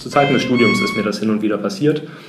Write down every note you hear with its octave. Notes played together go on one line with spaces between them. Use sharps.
C5
C#6